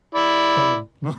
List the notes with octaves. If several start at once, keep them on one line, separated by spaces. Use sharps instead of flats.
E4 D5 B5